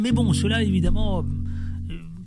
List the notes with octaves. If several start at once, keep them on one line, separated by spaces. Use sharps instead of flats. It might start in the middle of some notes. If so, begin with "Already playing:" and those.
F2 C#3 A#3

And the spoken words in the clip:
Mais bon, cela, évidemment, euh,